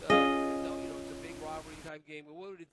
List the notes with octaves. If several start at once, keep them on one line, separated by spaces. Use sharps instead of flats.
C#4 F4 G#4 D#5